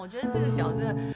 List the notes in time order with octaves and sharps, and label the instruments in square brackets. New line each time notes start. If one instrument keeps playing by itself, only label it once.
[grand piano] B3
[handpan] B2 [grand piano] A3
[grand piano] C#3 [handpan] C#4
[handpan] D3